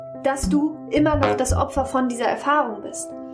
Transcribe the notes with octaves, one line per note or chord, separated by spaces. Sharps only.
F#3
C3
G2
G#2
F2
E2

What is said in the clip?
dass du immer noch das Opfer von dieser Erfahrung bist.